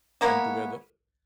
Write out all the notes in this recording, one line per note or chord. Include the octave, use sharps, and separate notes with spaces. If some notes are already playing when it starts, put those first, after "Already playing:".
E3 A#3 B3 C#5